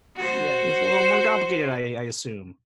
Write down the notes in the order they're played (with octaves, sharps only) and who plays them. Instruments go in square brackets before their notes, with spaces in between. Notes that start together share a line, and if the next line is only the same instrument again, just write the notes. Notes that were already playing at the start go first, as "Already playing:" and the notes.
[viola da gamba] F#4 C5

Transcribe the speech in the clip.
yeah. It's a little more complicated i, I assume.